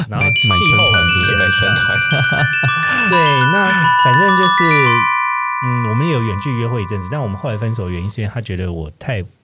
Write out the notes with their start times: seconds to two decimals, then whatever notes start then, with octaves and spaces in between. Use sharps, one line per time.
0.21 D7
0.36 F#7
0.51 D6
0.66 D7
0.79 F#7
0.94 F#6
1.09 E7
1.23 G6
1.38 G6
1.53 F#7
1.67 F#6
1.81 F#6
1.95 D7
2.11 G7
2.24 F#6
2.39 A6
2.53 E7
2.68 D6
2.83 A6
2.98 E7
3.12 B5
3.26 G7
3.41 F#6
3.56 F#6
3.70 A6
3.84 B5
3.99 B5
4.14 A6
4.29 D6
4.43 D6
4.58 B6
4.71 D7
4.86 C6